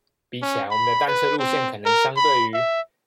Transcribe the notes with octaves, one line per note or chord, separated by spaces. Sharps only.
C#4
B5
B4
C4
A#4
B5
E5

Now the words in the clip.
比起来，我们的单车路线可能相对于